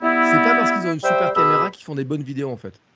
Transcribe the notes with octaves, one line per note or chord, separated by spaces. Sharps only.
G3 B3 E4
G3 C5 E5 G5
B2 G#4 B5 E6